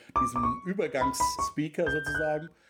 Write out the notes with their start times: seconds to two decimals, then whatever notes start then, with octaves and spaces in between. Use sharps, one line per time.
0.16 D6
0.36 D6
0.43 C#6
1.01 B5
1.20 B5
1.39 C#6
1.86 G6
2.06 G6
2.15 F#6